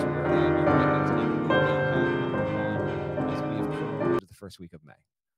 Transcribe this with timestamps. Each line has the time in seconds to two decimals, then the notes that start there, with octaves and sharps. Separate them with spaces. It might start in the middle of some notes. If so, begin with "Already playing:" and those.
Already playing: F2 D3 G#3 D4
0.24 F2 D#3 G3 D4 F4
0.66 G2 D3 G#3 C4 D#4 D5
1.08 D#3 A#3 F4
1.50 G2 D3 G3 C5
1.92 C3 F3 G#3
2.33 G#2 D#3 G#3 C5
2.75 F2 D3 G3
3.17 D3 G#3 C4 D#4 D5
3.59 D#3 G#3 D#4
4.00 C3 F3 G#3 D5